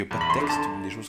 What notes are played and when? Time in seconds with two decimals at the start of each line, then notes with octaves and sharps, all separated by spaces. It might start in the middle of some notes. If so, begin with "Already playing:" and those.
0.11 E2
0.21 B5
0.30 C6
0.40 D3
0.49 A5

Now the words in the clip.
a pas de texte ou des choses